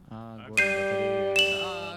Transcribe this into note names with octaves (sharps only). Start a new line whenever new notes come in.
G3 G6 C7 D#7
E7 F#7